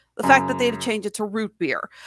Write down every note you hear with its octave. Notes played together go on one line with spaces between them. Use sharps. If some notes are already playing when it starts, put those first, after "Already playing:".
F#2 C#3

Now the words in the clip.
The fact that they had to change it to root beer.